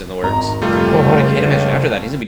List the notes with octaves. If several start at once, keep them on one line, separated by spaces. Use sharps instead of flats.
G#1 A#5
F1 G3 A3 F4